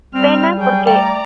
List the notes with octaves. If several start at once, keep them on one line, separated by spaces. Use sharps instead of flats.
G3 C4 F6
F#3 G#4 G5
A3 D5 G5 A#5